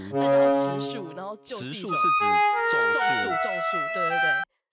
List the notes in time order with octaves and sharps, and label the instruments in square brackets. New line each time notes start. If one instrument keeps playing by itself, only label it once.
[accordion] C#3
[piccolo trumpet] D#6
G#4
A#4
F#5
E5
E5
G5